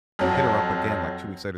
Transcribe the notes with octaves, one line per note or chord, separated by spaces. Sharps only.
F2 F#3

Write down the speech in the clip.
hit her up again like two weeks later.